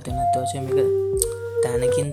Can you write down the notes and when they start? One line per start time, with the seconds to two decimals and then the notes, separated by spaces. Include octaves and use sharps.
0.11 F5
0.61 G4
1.20 A#4
1.77 B4